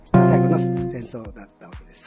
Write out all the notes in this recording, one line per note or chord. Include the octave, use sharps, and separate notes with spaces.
C3 F#3 F4